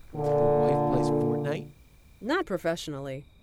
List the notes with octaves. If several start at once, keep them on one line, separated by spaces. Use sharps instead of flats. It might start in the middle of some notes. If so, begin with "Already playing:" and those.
A#2 D3